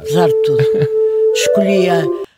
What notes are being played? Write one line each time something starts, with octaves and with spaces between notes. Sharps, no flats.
A4
A4
A4
B4
D5
E5
C5
G4
G4
F4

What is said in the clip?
Apesar de tudo. Escolhia,